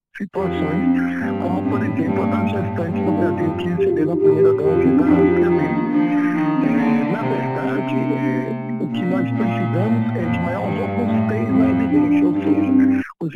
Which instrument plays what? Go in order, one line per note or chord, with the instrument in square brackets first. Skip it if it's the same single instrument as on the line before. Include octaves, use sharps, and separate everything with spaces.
[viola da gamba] F2 [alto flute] G4
[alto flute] F4
D#4
D4
C4
[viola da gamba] G2 [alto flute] A#3
[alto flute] A#3
C4
D4
[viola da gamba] A2 [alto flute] C4
[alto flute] A#3
D4
C4
[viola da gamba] G2 [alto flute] A#3
[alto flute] A#3
A3
[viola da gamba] A2
[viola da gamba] G2 [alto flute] A#3
[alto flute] D#4
F4
[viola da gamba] F2
[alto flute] G4
F4
D#4
F4
[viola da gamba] A2 [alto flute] G4
[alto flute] G4
[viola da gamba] F2 [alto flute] G4
[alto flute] F4
C4
D4
[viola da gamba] F2 [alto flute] D#4
[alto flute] G4
F4
F4
[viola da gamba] D#3 [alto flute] F4
[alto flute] D4
A#3
A#3
[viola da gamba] F3 [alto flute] D4
[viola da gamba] D#3 [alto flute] D#4
[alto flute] D4
C4
A#3
[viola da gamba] D3
C3
[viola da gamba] C3 [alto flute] C4
[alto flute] D4
C4
A#3
D4
A#3
A3
A#3
D4
[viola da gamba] A#2 [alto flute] A#3
[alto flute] C4
A#3
[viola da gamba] A#2 [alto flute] A3
[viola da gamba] A2 [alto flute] A#3
[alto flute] A#3
[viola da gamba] F2
G2
[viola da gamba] A2 [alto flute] A3
[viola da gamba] F2 [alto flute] C4
[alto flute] D4
[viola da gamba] G2 [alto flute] D4
[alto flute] D#4
D4
C4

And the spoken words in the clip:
situações, como, por exemplo, a das gestantes no Brasil que receberam a primeira dose da AstraZeneca. É, na verdade, é, o que nós precisamos é de maior robustez na evidência, ou seja, os